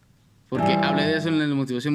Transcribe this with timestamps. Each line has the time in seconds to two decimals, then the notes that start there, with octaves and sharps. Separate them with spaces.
0.55 G2
0.59 E3
0.62 G3
0.66 F3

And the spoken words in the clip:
Porque hablé de eso en la motivación.